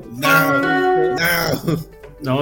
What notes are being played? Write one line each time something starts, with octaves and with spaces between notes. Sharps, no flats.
C#4
F#4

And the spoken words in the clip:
No, Este, no.